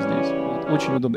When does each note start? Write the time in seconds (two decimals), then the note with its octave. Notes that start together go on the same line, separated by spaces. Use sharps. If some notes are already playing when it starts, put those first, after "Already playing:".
Already playing: C#3 E3 G3 C#4
0.65 F#2 E3 G3 C#4